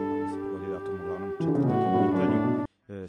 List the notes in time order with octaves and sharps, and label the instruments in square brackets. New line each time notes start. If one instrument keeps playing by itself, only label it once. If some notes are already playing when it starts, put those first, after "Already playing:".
Already playing: [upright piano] G2 [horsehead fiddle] A4
[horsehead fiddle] G4
[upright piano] E3
D3
C#3
B2
[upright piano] A2 [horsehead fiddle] F#4
[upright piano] F#2
A2
G2
[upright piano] F#2 [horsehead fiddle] D4
[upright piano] A2
B2